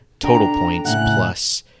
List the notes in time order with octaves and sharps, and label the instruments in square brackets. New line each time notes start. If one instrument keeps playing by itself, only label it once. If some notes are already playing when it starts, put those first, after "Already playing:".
[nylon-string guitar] D4 A4 G5 [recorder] A#5
[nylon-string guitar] A2 C#3 F#5 [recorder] F#6